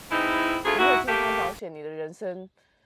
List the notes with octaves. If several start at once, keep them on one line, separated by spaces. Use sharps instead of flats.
E3 G#3 C4 D#4 E4
D2 A3 F4 G#4
G#2 E4 F#4
A3 A#3 G4